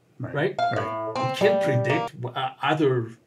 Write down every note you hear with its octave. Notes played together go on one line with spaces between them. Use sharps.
F5
A2
C4
G3
A#3